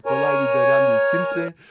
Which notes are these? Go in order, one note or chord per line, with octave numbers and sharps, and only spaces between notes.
A#4 C#5 G#5